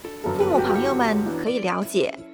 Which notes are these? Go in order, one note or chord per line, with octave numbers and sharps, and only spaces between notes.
G1 F#2 F#3 B3 A4
A4
F#4
G4
G4
F#4
E3 B3 D4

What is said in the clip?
父母朋友们可以了解